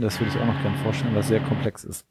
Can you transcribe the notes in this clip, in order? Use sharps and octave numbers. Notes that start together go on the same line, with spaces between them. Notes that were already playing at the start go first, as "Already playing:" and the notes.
F2 C#3